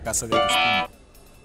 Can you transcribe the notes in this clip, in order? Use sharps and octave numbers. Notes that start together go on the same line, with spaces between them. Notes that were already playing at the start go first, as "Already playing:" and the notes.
D5 F5 F#5
B3 E4